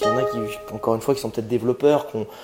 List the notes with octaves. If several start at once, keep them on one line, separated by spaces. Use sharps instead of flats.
G#4 D#5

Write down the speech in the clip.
qu'il y en a qui encore une fois qui sont peut-être développeurs, qui ont,